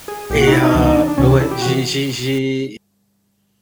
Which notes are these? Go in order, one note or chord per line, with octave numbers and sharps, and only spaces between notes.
G#4
B1 A#2 G4
F#4
D#4
E4
D#4
C#2 C3 E3 D4
D#4
D4
D4
C#2 C3 E3 C#4
D4
E4
G4
C#3 E3 F#4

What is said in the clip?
Et euh, bah ouais, j'ai, j'ai, j'ai...